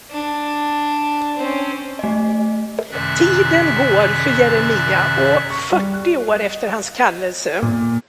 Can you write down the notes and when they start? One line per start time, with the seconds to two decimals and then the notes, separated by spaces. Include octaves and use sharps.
0.11 D4
1.37 C4 C#4
1.99 A3 D#5
2.91 F#2 C3 D#3 D5 E5 F#6
5.50 C#6
5.71 G3
5.94 F#6
6.29 D#5
7.62 A#2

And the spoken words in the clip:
Tiden går för Jeremia och 40 år efter hans kallelse